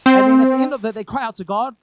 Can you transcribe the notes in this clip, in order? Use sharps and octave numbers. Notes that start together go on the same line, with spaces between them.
C4